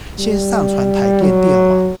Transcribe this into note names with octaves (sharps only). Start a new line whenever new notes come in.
G3
F#3